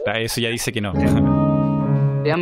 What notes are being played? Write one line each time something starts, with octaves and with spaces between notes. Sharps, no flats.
E2 G2 D3 G#3 C#4
D#4
C#3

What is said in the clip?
Ah, Eso ya dice que no. podrían